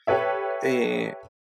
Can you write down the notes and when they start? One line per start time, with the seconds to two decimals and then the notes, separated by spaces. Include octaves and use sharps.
0.07 G4 A4 B4 C#5 E5